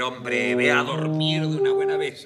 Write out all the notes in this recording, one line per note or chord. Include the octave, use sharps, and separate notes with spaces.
B2
D#3
G4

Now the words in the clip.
hombre. Ve a dormir de una buena vez.